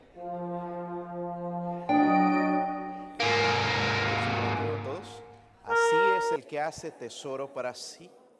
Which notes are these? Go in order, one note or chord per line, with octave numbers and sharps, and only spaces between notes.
F3
F#3 D4 D#5 G5 D7
G#2 A#3
A#4